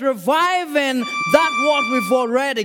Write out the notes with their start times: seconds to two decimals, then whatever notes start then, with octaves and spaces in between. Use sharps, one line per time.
1.02 D6